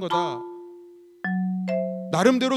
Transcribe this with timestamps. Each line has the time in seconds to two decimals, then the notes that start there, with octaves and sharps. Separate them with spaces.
0.10 F4 A5 B5 D6
1.24 F#3
1.68 C5 E5